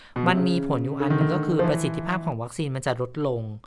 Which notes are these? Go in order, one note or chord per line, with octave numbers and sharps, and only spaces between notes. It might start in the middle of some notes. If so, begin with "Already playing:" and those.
B2
C3
C#3
D3
D#3
D#3
F3
E3